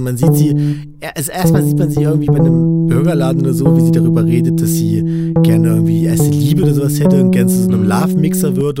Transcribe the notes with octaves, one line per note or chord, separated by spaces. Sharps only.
E3
D3
E3
D3
D3
D3
E3
E3
E3
D3
D3
F#3